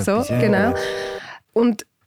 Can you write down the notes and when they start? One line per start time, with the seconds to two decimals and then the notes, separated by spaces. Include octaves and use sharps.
0.20 D5
0.29 D#5
0.39 A#4
0.49 B4
0.59 G4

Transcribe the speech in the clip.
So, genau. Und